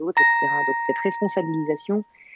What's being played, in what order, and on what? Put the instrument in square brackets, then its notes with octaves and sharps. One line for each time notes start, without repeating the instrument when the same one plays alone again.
[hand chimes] A#5 A#6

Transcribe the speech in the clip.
autres, etc. Donc cette responsabilisation,